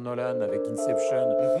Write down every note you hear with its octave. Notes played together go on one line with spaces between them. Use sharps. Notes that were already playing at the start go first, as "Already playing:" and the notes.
A4
C5
D4
A#4 D5
D4
A4 C5 E5
A4
C5 E5
D4
C5 E5